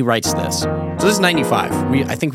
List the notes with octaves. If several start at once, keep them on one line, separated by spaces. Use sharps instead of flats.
F2 D#3 A#3 D#4
F2 D#3 A#3 D#4
F3 A#3 D#4 G#4 B4
F3 A#3 D#4 G#4 B4
F#2 D#3 F#3 B3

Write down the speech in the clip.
writes this. So this is 95. We I think